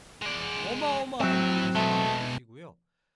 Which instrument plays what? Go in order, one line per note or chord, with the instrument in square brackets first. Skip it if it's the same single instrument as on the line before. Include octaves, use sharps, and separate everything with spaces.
[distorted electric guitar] G#3 D5
[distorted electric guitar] A2 E5 [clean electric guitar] F#3 C4
[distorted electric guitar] B2 G#3 [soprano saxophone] A3